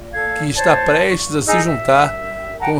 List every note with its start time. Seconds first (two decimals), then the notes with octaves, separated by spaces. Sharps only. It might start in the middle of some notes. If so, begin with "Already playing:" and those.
0.13 A4 F5 G#6
0.55 C5 C#5 A5
1.09 C#6
1.46 D#4 G#4 A#5 E6
1.64 E5
2.60 F#5 G5 A5 A#5